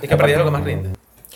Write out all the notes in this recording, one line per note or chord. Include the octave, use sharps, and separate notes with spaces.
F#2 D3
D3
F#2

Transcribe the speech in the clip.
Es que parrilla es lo que más rinde.